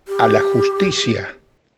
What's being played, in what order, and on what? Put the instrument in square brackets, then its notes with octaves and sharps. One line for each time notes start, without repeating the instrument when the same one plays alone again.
[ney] G4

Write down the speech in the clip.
a la justicia